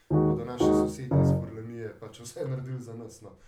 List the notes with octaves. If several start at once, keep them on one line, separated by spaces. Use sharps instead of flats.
D#2 D#3 G#3 D#4 F#4
D#2 D#3 G#3 D#4 F#4
F#1 F#2 C#3